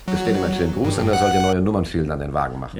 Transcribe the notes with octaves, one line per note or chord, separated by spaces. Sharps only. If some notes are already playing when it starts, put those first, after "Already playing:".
F#3
G2
F#5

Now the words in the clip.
Bestell ihm einen schönen Gruß und er soll dir neue Nummernschilder an den Wagen machen.